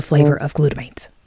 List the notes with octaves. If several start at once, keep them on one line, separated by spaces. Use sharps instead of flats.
D3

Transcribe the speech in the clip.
flavor of glutamates.